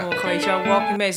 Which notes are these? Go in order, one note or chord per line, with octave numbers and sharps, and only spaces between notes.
B4
D4
A4
A3
G#5